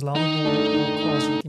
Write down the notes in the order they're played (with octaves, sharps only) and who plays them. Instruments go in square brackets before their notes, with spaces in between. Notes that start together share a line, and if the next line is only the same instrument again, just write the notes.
[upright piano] D#3 [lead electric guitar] D#4
[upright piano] A3 D4 A4
D#3
A3 D4 A4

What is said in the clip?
Land, wo, wo quasi die